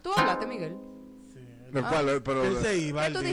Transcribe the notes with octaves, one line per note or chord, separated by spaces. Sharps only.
G#3 B3 C4 D#4 F4